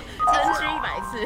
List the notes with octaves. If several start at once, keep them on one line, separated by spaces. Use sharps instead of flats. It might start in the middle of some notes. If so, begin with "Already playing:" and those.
D#6
F5
G#5
G6